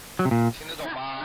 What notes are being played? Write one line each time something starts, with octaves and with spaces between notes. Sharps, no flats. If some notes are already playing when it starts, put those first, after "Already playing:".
F#3
C3
A#2